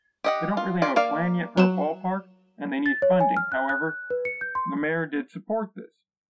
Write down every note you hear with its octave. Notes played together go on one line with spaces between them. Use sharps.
G4 D#5 F#5
F4
F4 D5
A#3 D5 F5
F#3 E7
A6
C#5
G#5
F6
F#6
F#6
B4
C#7
G6
C6